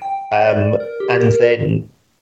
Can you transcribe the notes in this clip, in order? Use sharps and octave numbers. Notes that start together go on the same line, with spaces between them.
G5
D5
A#4
G4
A#4